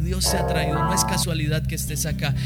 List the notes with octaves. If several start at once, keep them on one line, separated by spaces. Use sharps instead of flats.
C2 F2 C#5 D#5
A2 E4